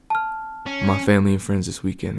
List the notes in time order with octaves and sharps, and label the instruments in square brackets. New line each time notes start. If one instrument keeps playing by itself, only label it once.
[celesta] A5 F6
[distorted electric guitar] C#4